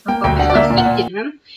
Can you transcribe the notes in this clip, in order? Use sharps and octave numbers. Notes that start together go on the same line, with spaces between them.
A#3 G5
D2 G5
D3 F#5
D5
A#3 E5
A#2
F#5
A#2